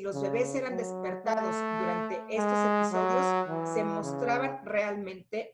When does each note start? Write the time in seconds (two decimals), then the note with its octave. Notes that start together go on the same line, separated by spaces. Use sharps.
0.14 C#3
0.70 F#3
1.26 A3
2.36 G#3
2.92 F#3
3.48 E3
4.03 C#3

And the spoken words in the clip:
los bebés eran despertados durante estos episodios, se mostraban realmente